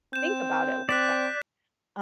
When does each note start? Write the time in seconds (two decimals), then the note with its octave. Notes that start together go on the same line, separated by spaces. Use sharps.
0.13 C4 G6 E7
0.89 C4 D5 F#6 B6 E7